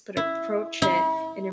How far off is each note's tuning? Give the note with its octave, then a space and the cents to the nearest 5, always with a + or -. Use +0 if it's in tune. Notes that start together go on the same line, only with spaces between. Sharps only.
E4 +5
E4 -40